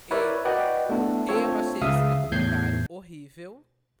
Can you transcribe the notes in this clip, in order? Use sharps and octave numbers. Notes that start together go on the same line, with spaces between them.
E4 A#4 B4 C#5 D5 E5
F#4 B4 D5 D#5 F#5 G5
A3 B3 D4 E4
A3 C4 D4 F4 A4 C#5
C#2 C#3 E5 F5 D#6
E2 A2 G6 G#6 C7